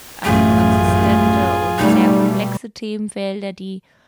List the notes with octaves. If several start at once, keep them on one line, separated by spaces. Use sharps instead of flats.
A1 F#2 A3 F4 G#4
B2 G3 A3 D#4